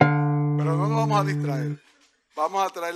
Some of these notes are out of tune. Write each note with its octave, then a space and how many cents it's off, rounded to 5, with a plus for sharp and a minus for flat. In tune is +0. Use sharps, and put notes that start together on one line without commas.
D3 +0 F5 +25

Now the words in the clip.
Pero no nos vamos a distraer. Vamos a traer